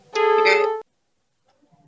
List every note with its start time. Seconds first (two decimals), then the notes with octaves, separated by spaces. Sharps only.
0.15 G#4 A4